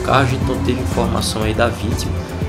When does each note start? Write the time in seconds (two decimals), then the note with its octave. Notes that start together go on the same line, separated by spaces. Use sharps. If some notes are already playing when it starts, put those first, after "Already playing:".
Already playing: F#4
0.10 B2
0.27 A3
0.44 C#4
0.61 C#4
0.78 D2
0.94 F#3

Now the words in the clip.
carro, a gente não teve informação aí da vítima,